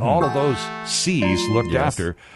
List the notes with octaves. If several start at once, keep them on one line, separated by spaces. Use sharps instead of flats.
E3 A3 G4 F#5 G#5 E6 G6
F#3 A3 F4 D5 A#5 C6